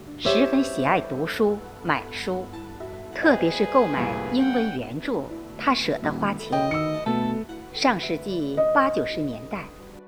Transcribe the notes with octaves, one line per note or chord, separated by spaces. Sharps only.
G4 C5 C#5 E5
G#4 B4 C5 D#5 E5 G5
C2 F2 A2 G3 A#3
C#4 F#5 G5
D#1
C#3 D#5 G5
D#3 E6 C#7
B2 A3 A4
D#5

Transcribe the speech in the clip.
十分喜爱读书、买书，特别是购买英文原著，他舍得花钱。上世纪八九十年代，